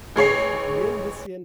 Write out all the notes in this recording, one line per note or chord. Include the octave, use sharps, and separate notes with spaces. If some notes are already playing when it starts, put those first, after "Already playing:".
A1 G#4 C#5 C7